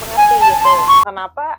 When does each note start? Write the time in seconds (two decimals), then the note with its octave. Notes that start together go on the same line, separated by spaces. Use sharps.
0.17 G#5
0.41 A5
0.65 C6
0.88 C#6